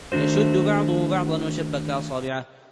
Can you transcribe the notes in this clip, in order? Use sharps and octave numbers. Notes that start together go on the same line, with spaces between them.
D#3 A3 D4 F#4 C5